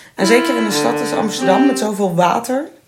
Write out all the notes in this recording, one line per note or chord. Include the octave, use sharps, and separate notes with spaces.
E4 F4
D3
C4 G4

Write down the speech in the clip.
En zeker in een stad als Amsterdam met zoveel water